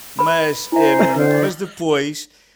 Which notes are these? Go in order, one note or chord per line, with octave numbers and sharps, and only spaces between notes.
B4 B5
E4 C5 E5 G#5 A#5
D3 C5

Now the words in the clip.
Mas, um, mas depois.